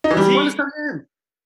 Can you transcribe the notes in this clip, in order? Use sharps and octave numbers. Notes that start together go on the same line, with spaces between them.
D#4
E3
G3